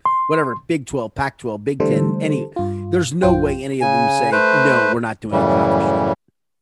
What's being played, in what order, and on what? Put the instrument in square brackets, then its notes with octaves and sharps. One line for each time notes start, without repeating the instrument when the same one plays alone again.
[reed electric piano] C6
[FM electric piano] D3 E3 G3 A3 A4 C5
G2 F4
A#1 F#2 F4 C5 G5
[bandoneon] C#3 G#5
A3 B4 C5
F#2 A2 C#3 E3 G3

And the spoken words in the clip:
whatever, Big 12, Pac 12, Big 10, any, there's no way any of them say, no, we're not doing a conference tournament.